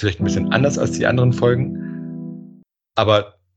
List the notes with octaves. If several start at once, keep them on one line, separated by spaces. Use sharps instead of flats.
E3 G3 B3 E4